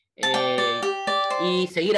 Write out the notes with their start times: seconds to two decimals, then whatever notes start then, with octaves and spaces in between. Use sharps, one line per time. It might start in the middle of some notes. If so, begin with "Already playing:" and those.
0.23 A5
0.34 D5 G5
0.58 D5
0.82 G4
1.07 D5
1.30 C5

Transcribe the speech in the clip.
Eh, y seguir